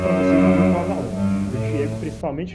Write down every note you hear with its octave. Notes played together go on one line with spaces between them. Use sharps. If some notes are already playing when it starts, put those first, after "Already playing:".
Already playing: F#2
G2
A2